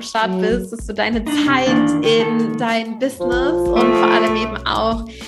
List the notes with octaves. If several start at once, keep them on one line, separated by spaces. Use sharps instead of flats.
F#3
D4 D#4
C3
D#3 E3 A#3 D4
D#3
D#3 A4
F3
A3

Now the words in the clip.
Start bist, dass du deine Zeit in dein Business und vor allem eben auch